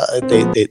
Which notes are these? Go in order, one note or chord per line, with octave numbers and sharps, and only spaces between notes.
C4
A#2 F3 G#3 B3